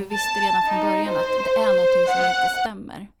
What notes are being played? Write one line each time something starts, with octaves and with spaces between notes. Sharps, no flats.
A5
D#4
C5
F#5